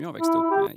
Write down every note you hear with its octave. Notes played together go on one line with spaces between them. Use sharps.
E4
E4
G4